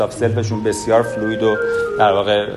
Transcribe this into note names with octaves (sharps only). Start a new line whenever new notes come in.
G#2
D#4
C5
A#4
G#4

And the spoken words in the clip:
of self شون بسیار fluid و در واقع